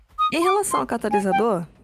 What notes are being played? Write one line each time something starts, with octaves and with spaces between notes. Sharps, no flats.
D#6
C6
D6
C6
G#5
G5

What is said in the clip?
Em relação ao catalisador,